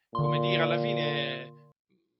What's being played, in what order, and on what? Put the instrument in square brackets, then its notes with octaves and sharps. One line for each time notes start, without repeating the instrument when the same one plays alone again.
[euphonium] A#2 [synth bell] D3 C6